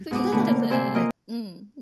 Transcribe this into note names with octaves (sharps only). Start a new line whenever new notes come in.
G#2 B2 F#5 D6 D#6
B2 D3 E3 A3
A#3
A2 C3 C5 G#5 E6
A#3 F4 A#4 D#5